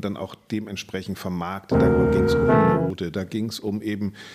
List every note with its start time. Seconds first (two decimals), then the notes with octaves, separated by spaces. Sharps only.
1.72 E1 D2 C3 C4 F#4 A#4
2.48 C#3 E3 A3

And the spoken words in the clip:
dann auch dementsprechend vermarktet. Da ging es um Mode, da ging es um eben